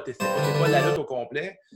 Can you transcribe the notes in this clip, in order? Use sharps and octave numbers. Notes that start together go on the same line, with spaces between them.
G2 C5
D3
B4
D3
A4
F3
D5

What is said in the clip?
pas, t'es pas la lutte au complet.